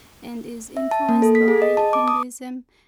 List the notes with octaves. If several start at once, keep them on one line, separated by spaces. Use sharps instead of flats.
E5
A5
A#3
A4
B6
G#4
D#5
A5
D6
D#6